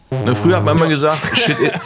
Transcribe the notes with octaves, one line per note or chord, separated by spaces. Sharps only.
C3
G#2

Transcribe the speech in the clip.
Ne, früher hat man immer gesagt, Shit.